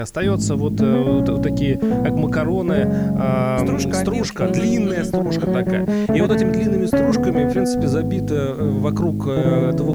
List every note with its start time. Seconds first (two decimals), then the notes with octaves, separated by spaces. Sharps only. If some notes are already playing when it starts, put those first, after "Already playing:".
0.22 A1 G#2
0.79 A3
0.93 B3
1.07 B1 A2 C#4
1.82 A3
1.90 B1 A2 B3
2.68 F#3
2.74 F#1 F#2 C#3 G#3
3.58 F#1 F#2 C#3
4.41 A1 A2 F#3
5.13 F#3
5.25 A1 A2 E3
5.42 E3
5.47 F#3
5.67 F#3
5.88 G#3
6.09 E1 D#2 C#3 A3
6.20 G#3
6.29 A3
6.93 E1 D#2 C#3 C#4
7.08 A3
7.14 B3
7.35 B3
7.56 B3
7.77 G#1 G#2
8.60 G#1 G#2
9.37 D#3
9.44 E1 E2 C#3 E3